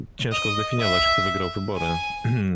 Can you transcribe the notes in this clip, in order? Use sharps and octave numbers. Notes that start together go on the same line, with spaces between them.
D#5
E5
G#5